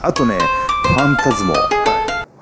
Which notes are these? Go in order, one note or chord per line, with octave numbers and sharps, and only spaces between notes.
C#5
C5
D6
C5
F5
A5
D5
D#5
G#4
A4
F5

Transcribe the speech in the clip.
あとねファンタズモ。はい。あ